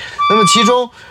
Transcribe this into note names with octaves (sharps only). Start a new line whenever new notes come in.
D6